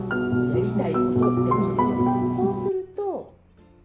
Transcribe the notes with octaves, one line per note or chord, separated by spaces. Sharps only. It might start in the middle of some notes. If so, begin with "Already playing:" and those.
Already playing: B1 B2 G3
B3 F6
B2
B1
G3
B3 E6
B2
D6
B1
C6
G3
B3 B5
B2
G5
B1
G3